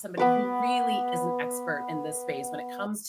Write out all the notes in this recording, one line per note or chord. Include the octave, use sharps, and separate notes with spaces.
B3 B4 D6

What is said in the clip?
somebody who really is an expert in this space when it comes